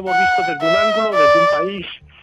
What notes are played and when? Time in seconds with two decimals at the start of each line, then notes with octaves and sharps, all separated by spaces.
0.09 F#5
0.62 E5
1.14 D5